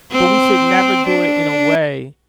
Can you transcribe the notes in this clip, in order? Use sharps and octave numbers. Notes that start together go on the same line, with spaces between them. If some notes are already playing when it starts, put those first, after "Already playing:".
C4
D4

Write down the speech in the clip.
but we should never do it in a way